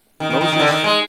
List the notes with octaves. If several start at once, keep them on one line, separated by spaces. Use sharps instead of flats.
D#3
D#3
D#3
D#3
D3
D#3
G#3